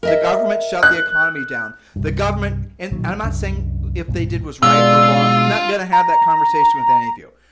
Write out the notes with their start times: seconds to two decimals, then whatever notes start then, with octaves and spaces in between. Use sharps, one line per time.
0.03 A#4 D#5 E5
0.83 F#6
1.96 C2 G2
2.91 B1 A#2 D#3 F#3
3.23 C2 F#2 C4 D4
4.08 B1 G2 A#2
4.63 B2 D3 G#3 C4 F4 E6
5.93 A#5